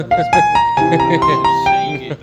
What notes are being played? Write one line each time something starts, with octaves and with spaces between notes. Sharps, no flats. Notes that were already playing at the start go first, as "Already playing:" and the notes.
Already playing: A#2
F5
G#5
A#5
C3 E3 G#5
A#5
C6
A#5
G5